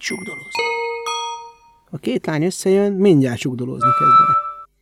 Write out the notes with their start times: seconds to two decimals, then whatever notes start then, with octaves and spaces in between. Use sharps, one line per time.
0.10 C7
0.55 A#4 A#5
1.06 A#5 D#6
3.82 D5 D6 E6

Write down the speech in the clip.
sugdolóznak? A két lány összejön, mindjárt sugdolózni kezdenek.